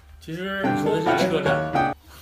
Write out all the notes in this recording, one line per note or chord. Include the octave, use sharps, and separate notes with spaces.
G2 D3 G5
A4
B2 F4 F#5 G5 F6
F#3
D#2 C#5 F#6
C#2 A#2 D4 F#5 G5 D#6